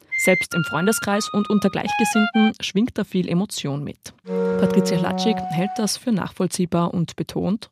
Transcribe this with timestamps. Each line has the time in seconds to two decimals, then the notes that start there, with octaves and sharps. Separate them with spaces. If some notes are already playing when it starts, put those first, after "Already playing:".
0.12 C7
0.52 F6
1.11 D#6
1.87 G#5
2.14 F5
2.34 G5
4.27 F#3 A#4
5.08 F#5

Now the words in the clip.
Selbst im Freundeskreis und unter Gleichgesinnten schwingt da viel Emotion mit. Patricia Hlatschik hält das für nachvollziehbar und betont.